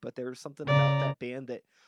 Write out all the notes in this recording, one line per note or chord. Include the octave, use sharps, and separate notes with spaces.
C#3 D5 A#5